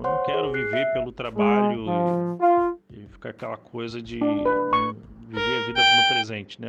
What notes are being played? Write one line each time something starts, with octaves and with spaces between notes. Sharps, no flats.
C5 C#5 F#5 C6
G#4
F#6 C7
E5
G#3
F3
F4
D4
B4
C#6
A#4
G5